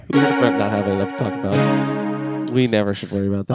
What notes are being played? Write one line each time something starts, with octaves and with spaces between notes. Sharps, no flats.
C#4 A#4 F#5
C#3 G#3 D#4